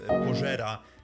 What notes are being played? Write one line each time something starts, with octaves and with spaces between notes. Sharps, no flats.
C#3 F#3 A#3 D#5